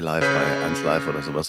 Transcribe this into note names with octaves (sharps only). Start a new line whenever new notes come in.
C#3 B4 C#5 G6 B6 D#7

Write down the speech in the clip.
Live bei 1 Live oder sowas.